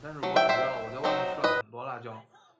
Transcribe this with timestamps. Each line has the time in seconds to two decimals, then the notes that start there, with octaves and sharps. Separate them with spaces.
0.23 F#3 A3
0.36 E5 G5
0.49 C5 E5
1.04 F#3 C4 D#4
1.44 B4 D#5